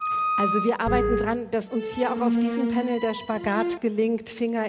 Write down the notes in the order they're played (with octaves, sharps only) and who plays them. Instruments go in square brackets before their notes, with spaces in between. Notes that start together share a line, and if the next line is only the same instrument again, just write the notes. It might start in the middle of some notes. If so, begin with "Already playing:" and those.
[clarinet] D#6
[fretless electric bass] A1 G3 [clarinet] G#4
[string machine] A4
A#3
B5
F4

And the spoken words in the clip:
Also wir arbeiten dran, dass uns hier auch auf diesem Panel der Spagat gelingt, Finger